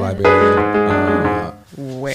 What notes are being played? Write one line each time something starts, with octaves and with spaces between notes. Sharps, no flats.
D4 G#4 B4
G#3
G#2
G#3
D4
G#3
G#2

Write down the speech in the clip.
a librarian. Uh, Where?